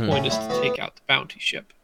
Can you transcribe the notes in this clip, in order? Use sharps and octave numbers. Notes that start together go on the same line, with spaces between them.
A2 C#4
A2 E4
B3 F#4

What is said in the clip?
the point is to take out the bounty ship